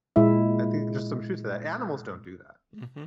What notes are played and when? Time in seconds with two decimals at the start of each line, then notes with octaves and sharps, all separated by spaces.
0.16 A#2 G#3 E4 E5